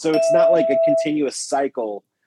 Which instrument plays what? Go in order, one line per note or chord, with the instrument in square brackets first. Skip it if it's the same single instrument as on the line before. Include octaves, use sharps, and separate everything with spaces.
[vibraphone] E5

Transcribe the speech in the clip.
So it's not like a continuous cycle